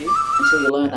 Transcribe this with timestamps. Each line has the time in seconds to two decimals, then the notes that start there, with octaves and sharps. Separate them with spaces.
0.07 D6
0.15 E6
0.25 D6
0.33 E6
0.42 F6